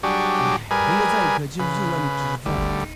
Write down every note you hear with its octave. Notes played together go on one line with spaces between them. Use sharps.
F#3 G3 D4 G4 G#4 C#5
G3 G#4 A#4 B4 G#5
C#3 B4
D2 G3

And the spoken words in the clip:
哎，黑夜这一刻其实就是让你知足。